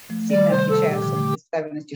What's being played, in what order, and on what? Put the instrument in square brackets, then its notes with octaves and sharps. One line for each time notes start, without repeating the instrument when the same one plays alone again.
[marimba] F3 A3
A3
[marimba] D#3 G3 [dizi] D5
[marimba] C3 [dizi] C5
[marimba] C3 [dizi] A4
[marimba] A#2 [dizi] G4
[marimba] D3 F3
F3 A3